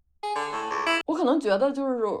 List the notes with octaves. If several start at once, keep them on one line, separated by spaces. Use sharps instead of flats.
G#4
D3
A2
C#2
E4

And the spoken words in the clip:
我可能觉得就是